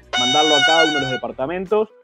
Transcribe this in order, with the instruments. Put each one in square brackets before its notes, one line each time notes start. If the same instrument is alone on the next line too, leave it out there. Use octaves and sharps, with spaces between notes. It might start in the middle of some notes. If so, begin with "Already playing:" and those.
[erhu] F#5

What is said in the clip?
mandarlo a cada uno de los departamentos.